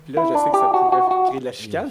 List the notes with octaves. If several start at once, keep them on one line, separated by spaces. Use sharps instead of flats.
E4
D4
G4
F#4
F#4
F#4